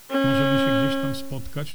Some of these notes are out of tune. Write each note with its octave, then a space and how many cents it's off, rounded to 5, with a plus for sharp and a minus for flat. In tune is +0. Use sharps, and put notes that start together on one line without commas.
C#4 -30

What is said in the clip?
możemy się gdzieś tam spotkać.